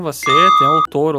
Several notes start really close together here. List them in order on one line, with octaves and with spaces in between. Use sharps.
C7 D6 D#6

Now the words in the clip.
você, tem o touro